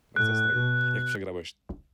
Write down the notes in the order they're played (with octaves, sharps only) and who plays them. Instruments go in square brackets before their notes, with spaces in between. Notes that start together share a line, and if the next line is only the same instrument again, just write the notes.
[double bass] A2 [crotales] F#6
[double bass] B2